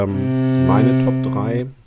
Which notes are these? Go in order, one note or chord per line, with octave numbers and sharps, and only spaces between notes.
C3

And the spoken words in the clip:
Ähm, meine Top 3